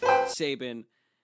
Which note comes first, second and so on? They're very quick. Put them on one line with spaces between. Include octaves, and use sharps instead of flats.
B4 C5 G5